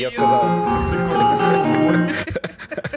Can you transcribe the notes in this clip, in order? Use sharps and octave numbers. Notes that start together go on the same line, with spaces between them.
A#2 G#4
F3
A#2 G4
F3
G4
A#2 G#4
F3 G4
A#2 D#4
F3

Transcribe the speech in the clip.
Я сказал... Это прикольно, Helpboy.